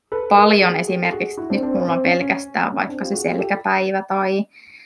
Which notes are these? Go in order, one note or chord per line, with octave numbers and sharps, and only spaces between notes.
A4 B4
G#4 A#4
F#4 G#4
G4 A4
A4
F#4 G#4
E4 F#4
C4 D4
C4 D4
C#4
C4
C#4
C#4
C#4
C4 D4
F4 G4
F#4 G#4
F4 G4
G4 A4